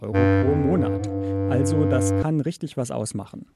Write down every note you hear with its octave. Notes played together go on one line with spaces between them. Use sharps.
G2
F2
G2
G#2
G2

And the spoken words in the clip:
Euro pro Monat. Also das kann richtig was ausmachen.